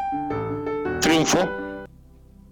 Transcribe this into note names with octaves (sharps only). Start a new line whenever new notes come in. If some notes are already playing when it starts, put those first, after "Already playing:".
Already playing: G5
D3
A1 A4
D3
D3 A4
E1 F#4
D3 G4
D3
G3 B4
D4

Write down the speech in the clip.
Triunfó